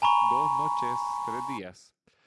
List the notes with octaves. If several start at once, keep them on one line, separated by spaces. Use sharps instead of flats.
G#5 A#5 B5 C#6